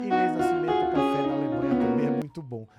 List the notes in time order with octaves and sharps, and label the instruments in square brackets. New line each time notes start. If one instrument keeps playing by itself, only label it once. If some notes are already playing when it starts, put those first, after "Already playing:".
Already playing: [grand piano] B3
[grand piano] D#4 [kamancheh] F#4
[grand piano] F4 [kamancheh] F#4
[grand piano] F#4 [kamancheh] G#4
[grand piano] F4
[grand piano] C#4 [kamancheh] G#4
[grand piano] D#4
F4
C#4
B3
[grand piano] A#3 [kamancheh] F#4